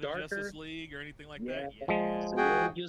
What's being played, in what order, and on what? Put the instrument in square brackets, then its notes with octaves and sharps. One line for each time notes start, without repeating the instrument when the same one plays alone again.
[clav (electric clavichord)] F3 G#3
[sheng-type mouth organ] F#4 G#4 G5